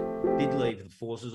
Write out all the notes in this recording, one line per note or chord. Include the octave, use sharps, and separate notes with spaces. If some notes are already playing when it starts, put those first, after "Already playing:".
Already playing: F3 A3 C4 G4
F3 A3 C4 G4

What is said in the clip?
did leave the forces.